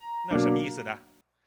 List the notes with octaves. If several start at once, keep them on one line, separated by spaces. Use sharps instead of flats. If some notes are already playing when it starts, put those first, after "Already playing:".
Already playing: A#5
B2 F#3 A#3 D4